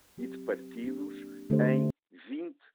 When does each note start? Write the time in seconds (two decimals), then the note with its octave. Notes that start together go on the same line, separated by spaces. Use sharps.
0.18 F#3 C4 G4
0.84 A#3 D4 G4
1.50 D3 A3 D4 G4 C5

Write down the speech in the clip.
e de partidos em 20